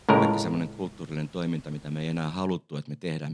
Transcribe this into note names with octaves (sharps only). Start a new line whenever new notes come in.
C#2 A2 G#3 A#4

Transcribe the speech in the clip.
kaikki semmoinen kulttuurinen toiminta, mitä me ei enää haluttu, että me tehdään.